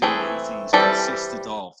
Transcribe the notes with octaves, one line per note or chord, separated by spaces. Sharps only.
E3 A3 C4 G#4
E3 G3 C4 A4